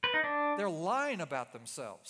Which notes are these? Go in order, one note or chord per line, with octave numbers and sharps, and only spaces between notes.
B4
D#4
D4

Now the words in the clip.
They're lying about themselves.